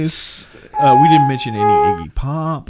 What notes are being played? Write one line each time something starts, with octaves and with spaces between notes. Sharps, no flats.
G#5
G#4